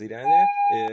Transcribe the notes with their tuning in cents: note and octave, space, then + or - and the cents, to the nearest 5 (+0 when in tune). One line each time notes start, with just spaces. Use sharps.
G#5 -45